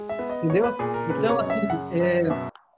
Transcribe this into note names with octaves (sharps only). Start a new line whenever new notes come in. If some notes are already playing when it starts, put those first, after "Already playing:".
Already playing: G#3
E5
B3
D#5
B3 C#5
B4
A#2 G#4
A#4
C#3 B4
C#5
F#2
E5
C#3 F#5
F#2
B2 E5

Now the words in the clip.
Entendeu? Então, assim, é,